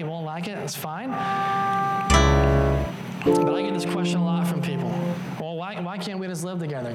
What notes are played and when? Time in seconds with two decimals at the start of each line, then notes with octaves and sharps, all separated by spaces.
1.09 G4
2.10 C#2 C#3 E4 D5
3.26 F3 D4 A4